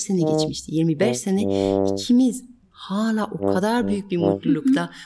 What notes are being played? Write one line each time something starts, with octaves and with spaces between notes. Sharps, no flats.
D#3
B2
G2
G2
G2
G2